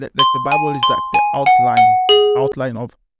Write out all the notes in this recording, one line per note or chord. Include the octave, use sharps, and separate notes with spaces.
C6
G#5
C6
G#5
F#5
F#5
G#4